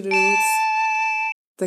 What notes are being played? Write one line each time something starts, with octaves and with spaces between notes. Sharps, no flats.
A5 D7 E7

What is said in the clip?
the roots, da